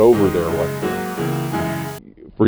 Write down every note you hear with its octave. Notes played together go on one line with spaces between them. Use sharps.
G#2 D#3 G#3 D#4
F#2 C#3 G#3
G#2 F#3 A#3 F#4
C#2 C#3 E3 A#3
F#2 C#3 E3 G#3 G#4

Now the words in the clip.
over there right now. For